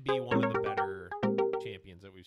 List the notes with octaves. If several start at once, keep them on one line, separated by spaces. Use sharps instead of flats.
G#4 C5
A#2 G#3 C4 A#4 C#5
A#4 C#5
G4 A#4
G4
G4 A#4
G#4
A#2 G#3 C4 G4 A#4
G4 A#4
G4 A#4